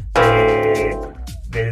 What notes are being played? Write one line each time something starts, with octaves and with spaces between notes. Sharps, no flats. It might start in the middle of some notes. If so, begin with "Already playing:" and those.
D2 C#3 E3 C4